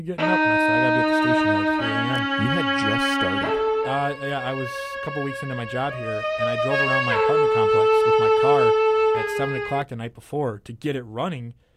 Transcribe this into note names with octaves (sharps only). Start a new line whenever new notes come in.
D#4
C#4
A4
C#5
D#5
C#5
A4
G#4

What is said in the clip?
you getting up?" And I said, "I gotta be at the station at like 3 a.m." you had just started. Uh, yeah, I was a couple weeks into my job here, and I drove around my apartment complex with my car at seven o'clock the night before to get it running,